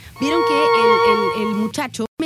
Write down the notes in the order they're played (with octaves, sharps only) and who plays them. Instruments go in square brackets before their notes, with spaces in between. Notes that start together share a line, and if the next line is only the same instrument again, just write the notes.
[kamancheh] A#4 C#6